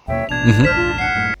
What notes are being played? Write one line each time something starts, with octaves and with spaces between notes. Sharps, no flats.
D#2 B2 A#3 C#5 E5 G5
A1 B2 D4 A5 G#6 F7
A#1 D#2 G#2 C5 F6 B6 E7
F4
F#5 C7 C#7
F#2 A2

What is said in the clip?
Mhm.